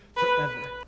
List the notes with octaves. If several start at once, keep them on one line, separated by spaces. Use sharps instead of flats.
B4